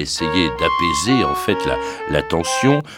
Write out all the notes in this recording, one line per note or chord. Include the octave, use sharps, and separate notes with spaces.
A#4 C#5
C6 C#6
F#4 C#6
C#4 A#4
A4
C5 G5